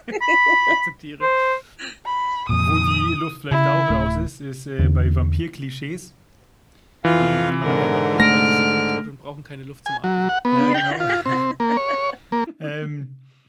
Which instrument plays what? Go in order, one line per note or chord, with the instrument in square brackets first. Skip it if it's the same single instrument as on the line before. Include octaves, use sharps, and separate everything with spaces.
[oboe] B5
C5
[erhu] B5
[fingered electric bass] F2 A#2 [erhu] D#6
[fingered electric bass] C#3 [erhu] E4
[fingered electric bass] D1 A3
[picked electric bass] E2 D3
[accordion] F2 F5 [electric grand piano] E3 [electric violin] F4
[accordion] G#2 D3 [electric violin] A#4
[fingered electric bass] A3 [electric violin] F6 D7 [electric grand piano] A#6
[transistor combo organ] G#5
F#3
F#5
B3
G5
F4
C4
A#3
C#5
A#3